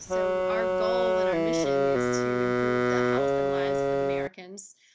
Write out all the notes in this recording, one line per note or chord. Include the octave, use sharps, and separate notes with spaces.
F#3
E3
C#3
B2
C#3